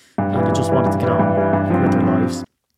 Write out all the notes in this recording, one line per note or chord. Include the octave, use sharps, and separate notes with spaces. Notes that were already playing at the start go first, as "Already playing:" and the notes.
G2
E3 G3
G2
E3 G3
G2
E3 G3
G2
E3 G3
G2
F3 C4
G2
F3 C4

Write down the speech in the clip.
and they just wanted to get on with their lives.